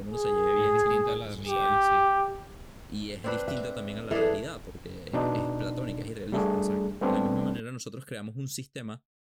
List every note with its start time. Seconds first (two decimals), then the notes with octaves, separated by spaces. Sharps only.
0.11 G#4
1.47 G4
3.24 C4 D4 B4
3.48 E5
4.11 E3 D4 G#4 A4
5.13 B2 D4 D#4
6.32 G3 A3 D4 G#4
7.01 G3 A3 B3 C4 D4